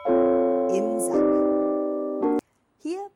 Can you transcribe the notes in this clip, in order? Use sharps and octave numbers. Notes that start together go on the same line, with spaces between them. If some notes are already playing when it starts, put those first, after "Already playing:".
C4 F4 A4 C#5 F5
C4 D#4 G4 B4 D5
A#3 D4 F#4 A#4